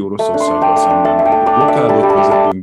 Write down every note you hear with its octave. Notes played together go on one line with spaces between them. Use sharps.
A3
D4
C6
D4
D4 G5
A3
A5
D4
A3 A5
A3
G5
A3
D4 D5
D4
E5
A3
G3 A5
G3
A5
G3
G3 A5